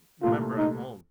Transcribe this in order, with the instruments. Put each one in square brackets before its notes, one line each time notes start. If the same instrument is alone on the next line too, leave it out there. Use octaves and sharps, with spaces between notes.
[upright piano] C2 A#2 A3 [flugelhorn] F4
[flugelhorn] D#4